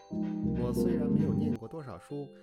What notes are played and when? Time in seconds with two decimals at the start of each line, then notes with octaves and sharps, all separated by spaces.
0.10 F3 G#3 D#4
0.43 C2 A#2 F3 A#3
0.75 A#2 G3 C4 F4 A#4
1.07 G2 D3 F3 G#3
1.39 A#2 G3 A#3